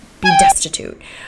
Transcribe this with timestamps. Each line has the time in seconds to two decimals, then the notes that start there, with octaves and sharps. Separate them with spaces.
0.25 G#5
0.30 G5